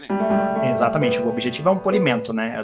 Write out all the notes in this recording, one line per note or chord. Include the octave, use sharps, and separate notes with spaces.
G3
A3
G3
A3
B3
B3